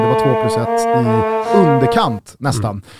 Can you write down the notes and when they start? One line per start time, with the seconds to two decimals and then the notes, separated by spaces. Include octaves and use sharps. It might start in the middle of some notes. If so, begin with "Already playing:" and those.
Already playing: A3
0.64 A#3
1.06 A3
1.48 A#3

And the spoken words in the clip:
Det var 2 plus 1 i underkant nästan.